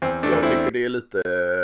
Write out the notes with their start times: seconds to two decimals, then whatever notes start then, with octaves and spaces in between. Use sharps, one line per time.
0.02 E2 C4
0.23 A3 D4
0.32 E2
0.43 C4 E4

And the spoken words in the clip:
Jag tycker det är lite,